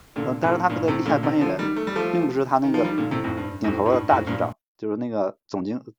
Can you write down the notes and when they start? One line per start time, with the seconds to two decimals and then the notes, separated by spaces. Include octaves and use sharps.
0.16 A#2 D3
0.43 A2 C3
0.70 G2 A#2
0.88 A2 C3
1.05 A#2 D3
1.23 C3 D#3
1.41 D3 F3
1.59 D#3 G3
1.76 A3
1.87 G3
1.96 F3 A3
2.63 D#3
2.74 F3
2.84 D#3 G3
2.98 A#2 D3
3.11 A2 C3
3.24 F2 A2
3.37 G2
3.64 F2 A2
3.86 A2
3.92 G2
4.09 F2 A2
4.27 G2 A#2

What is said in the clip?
嗯，但是他跟的利害关系人，并不是他那个顶头的大局长，就是那个总经